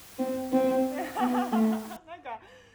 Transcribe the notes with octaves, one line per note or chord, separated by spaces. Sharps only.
C4
C4
B3
A3